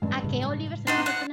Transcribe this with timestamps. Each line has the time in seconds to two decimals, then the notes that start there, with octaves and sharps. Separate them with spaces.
0.02 G2 D#3 G#3 C#4
0.24 A2 C#3 G#3
0.87 D4 D#4 F#4 C6 A6
1.06 F#5